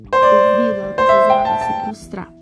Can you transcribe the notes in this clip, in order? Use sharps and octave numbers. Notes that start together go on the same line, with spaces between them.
C5
D5
C5
E5
G5
A5
A5